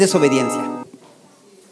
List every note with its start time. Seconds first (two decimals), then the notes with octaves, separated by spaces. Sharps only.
0.10 B2 D4 D#4 G#4 E6